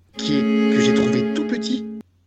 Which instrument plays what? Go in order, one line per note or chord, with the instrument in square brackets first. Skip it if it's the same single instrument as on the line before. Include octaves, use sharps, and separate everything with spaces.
[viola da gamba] A3 C#4 G#4